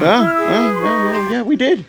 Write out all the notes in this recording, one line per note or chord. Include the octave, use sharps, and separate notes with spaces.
E4 E6
F6
G#4 E6
D#6
B4
C6
D#4 C#6
G4
B5
C6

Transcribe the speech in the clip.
yeah, yeah, yeah, yeah, yeah, we did.